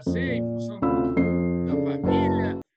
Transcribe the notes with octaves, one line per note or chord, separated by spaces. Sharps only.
F2
A#2
D2 C3 C#4 F4 B5 E6
F2 C7
C#3 D4 A4
F#1 F#3 E4 A#4 B4 A5